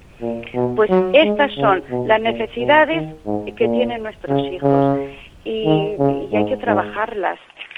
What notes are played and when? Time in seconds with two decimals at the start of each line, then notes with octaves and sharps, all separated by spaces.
0.21 A#2
0.55 B2
0.89 F#3
1.23 G#3
1.57 C#3
1.91 B2
2.24 A#2
2.58 B2
2.92 D#3
3.26 G#2
3.61 A#2
4.28 C#3
4.62 C#3
5.65 D#3
5.99 C#3
6.32 G#2
6.67 G#2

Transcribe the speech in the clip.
Pues estas son las necesidades que tienen nuestros hijos y, hay que trabajarlas,